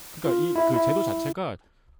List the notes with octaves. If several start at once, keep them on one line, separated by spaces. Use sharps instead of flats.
F4
E4
E4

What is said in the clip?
그러니까 이 그 제도 자체가